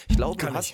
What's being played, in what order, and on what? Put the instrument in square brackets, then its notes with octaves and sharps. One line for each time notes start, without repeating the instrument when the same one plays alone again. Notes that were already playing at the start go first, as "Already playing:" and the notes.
[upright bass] A3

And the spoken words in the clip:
Ich glaube, du hast ich.